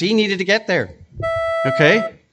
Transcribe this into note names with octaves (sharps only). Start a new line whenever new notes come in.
E5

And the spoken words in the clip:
he needed to get there. Okay?